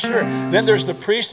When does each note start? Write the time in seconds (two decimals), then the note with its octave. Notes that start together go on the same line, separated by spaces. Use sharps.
0.04 A#3
0.13 G3
0.22 C3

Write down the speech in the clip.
sure. Then there's the priest